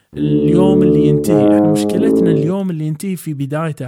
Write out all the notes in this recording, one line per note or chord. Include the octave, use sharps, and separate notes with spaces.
D2
G#2
A1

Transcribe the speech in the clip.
اليوم اللي ينتهي. إحنا مشكلتنا اليوم اللي ينتهي في بدايته.